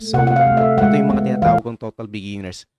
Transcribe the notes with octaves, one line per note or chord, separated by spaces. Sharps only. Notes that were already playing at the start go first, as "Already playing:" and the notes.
Already playing: A3
C3 F#5
F#5
F5
A3
E5
G#3 F#5
B3
E3 F5